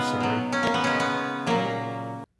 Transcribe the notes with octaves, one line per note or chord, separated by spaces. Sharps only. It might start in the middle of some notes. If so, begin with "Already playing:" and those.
Already playing: C#3 G#3 B3 D#4 F4
B2 F#3
C#4
A#3
B3
C#3 G#3 C#4
B3
A#2 F#3 A#3